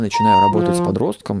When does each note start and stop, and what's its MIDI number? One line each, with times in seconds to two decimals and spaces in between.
0.14 0.48 82
0.52 0.87 53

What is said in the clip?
начинаю работать с подростком,